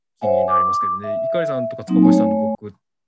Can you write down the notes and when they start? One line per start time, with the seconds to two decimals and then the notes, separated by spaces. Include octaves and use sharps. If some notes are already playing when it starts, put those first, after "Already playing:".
0.21 C5 C#5 E5 F#5 G#5
0.48 D6
1.04 E5
1.87 F#3 A#3 C4 D#4
2.02 A3 C#5 G#5